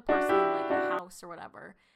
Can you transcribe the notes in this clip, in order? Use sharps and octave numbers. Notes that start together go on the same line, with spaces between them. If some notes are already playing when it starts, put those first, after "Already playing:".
D4 F#4
E4 G4
D4 F#4